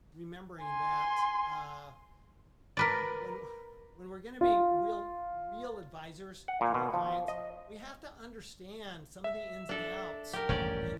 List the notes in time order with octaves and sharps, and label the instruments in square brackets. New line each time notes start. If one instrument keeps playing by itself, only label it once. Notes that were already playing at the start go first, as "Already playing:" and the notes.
[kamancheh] G#5 C6
[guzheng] A#4 B4 D5
[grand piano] F4
[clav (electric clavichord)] F#5
A#2
B2
F3
D#5
[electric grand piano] E5
[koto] D4 A4
G4 A#4
[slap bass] D#1 A1 G2 [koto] C#4 G4 D5